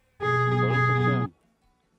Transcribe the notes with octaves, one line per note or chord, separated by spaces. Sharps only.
B2 G#4
F#3 B3
B2 G#4
F#3 B3